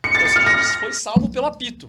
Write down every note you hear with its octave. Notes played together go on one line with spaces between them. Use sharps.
C#7
A6
C#7
F6
A#6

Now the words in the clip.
Ou seja, a gente foi salvo pelo apito.